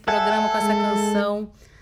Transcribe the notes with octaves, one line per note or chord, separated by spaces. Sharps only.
A4 E5 F#5 G#5
G#3